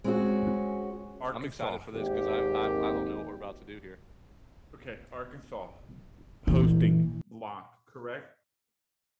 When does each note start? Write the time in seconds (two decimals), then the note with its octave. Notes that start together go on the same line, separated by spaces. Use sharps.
0.04 G#3 C4 C#4 E4 F#4
1.94 G#1 D#2 G4
6.47 A#2 E3